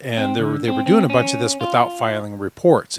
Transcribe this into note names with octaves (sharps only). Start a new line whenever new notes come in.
C4
D3
C4
C4
C#4
F4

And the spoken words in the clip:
And they were they were doing a bunch of this without filing reports.